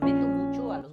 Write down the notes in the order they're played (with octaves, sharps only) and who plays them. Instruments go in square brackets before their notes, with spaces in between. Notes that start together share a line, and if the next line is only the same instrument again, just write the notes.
[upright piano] A#1 C#4